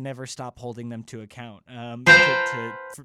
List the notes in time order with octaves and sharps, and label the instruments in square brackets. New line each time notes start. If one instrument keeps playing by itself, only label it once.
[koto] B4 C5 F5 G5 A5 A#5